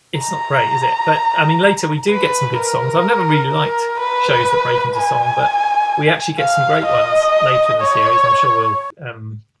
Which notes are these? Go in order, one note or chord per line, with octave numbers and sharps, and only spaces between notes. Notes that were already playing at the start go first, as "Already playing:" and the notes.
A#5
B4
A#4
A#4
B4
G#5
F5
D#5
C#5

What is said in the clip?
It's not great, is it? But I mean, later we do get some good songs. I've never really liked shows that break into song, but we actually get some great ones later in the series. I'm sure we'll, um,